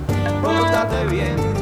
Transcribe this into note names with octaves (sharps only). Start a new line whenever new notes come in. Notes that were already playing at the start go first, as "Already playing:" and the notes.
D4
E4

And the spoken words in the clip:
pórtate bien,